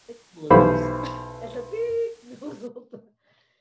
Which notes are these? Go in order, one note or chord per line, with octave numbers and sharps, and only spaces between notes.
B1 E3 G3 C5 F5 B5